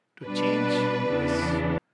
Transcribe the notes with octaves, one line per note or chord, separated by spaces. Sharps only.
B2 G3 D4 B4
E2 C#3 E3 B3 D4